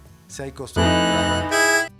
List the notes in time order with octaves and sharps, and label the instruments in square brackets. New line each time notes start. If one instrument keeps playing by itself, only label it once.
[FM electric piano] F2 A3 E4 [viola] E3 D#4 [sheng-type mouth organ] F#6
[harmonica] E4 [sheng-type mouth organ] G#4 [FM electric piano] G5 G#6